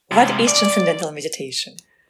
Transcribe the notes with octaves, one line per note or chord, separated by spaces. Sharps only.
C3 G#3
D5